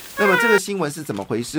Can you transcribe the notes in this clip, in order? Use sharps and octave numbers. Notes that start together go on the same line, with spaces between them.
C#5
C5
B4
A#4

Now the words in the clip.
那么这个新闻是怎么回事？